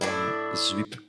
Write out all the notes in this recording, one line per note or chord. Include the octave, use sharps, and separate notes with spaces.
A2 D4 E4